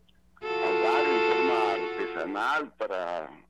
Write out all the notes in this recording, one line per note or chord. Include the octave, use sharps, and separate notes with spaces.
F4 F#4 A4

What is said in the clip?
ahogar en forma artesanal para